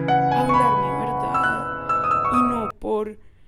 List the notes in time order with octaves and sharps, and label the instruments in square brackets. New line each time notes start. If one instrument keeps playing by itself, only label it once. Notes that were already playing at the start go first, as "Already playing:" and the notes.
Already playing: [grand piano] C#3 E3
F#5
G#5
C#6
B5
E6
F#6
E6
D#6
E6
C#6
D#6